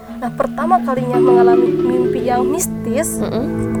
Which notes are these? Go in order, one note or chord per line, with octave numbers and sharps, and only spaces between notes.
A#3
D#3
A#3
A#3
A#3
D3
D4 F#4
F#4
G3
F#4
D4 F4
D#3 D#4
F4
F#3
F#4
D#3 G#4
B3 A4
D4 F#4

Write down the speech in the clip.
Nah, pertama kalinya mengalami mimpi yang mistis, Mm-mm.